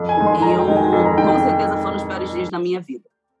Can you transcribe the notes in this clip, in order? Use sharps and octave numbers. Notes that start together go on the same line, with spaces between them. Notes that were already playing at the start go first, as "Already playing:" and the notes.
Already playing: F2
G#5
D#3 G#3
C6
F2 A#5
G5
D#3 G#3
G#5
F2
A#5
D#3 G#3 G5
G5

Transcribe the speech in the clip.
eu, com certeza, foram os piores dias da minha vida.